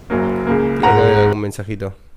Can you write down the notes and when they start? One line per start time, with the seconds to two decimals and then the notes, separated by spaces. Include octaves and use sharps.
0.10 F#1 F#2 F#3 A#3
0.47 C#2 C#3 A#3
0.83 G#1 G#2 G#3 F#5 A#5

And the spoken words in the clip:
tiene que haber algún mensajito.